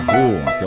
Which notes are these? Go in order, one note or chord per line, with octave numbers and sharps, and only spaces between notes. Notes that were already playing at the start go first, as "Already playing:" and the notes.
Already playing: B2
E5
F#5
E5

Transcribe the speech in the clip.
roam até